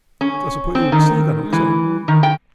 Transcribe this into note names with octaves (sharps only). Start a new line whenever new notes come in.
C#4
C4
D#3
E3
D#3
G5